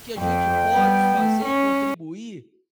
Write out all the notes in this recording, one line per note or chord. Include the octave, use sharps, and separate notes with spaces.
F2 G5
G3 B3
A3
C#4